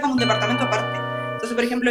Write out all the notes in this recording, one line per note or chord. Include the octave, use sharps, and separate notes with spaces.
B2 C#4 A#4 D5 D#5 F#6 D7 F#7